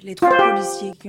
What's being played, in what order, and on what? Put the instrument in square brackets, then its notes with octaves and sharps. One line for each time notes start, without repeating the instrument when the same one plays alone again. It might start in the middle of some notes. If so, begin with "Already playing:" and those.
[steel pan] F4
C5
G4